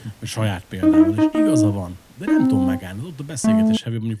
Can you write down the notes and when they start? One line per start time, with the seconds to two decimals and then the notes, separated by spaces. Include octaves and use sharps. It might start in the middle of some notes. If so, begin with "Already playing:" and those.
0.83 D#4
0.93 D#4
1.00 E4
1.18 D#4
1.35 D#4
2.27 D#4
2.40 C4
3.44 A3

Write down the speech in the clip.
vagy saját példával, és igaza van, de nem tudom megállni, ott a beszélgetés hevő mondjuk